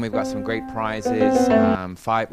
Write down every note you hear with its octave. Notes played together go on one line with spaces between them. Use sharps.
C4
B3
C4
B3
A3